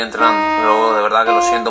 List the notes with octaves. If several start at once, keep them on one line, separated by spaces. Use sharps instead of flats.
D#4
F4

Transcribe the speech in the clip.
entrenando. Pero de verdad que lo siento